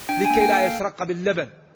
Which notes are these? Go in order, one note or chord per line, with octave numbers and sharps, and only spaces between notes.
D4 G5
G#5
A#3
G5
A4
F5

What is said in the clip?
لكي لا يشرق باللبن